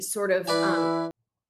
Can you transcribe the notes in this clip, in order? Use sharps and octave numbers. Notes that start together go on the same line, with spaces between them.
E3 E4 B4 D5 G#5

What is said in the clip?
sort of um